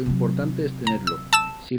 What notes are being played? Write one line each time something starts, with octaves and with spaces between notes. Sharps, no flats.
C3 F#3
A#5
E6
A5 E6 E7